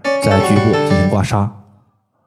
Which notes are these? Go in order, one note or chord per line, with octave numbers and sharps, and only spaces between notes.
C#4 D5
C#4
A4
G3 F#4
G3 F#4
D3 A4
G3 D5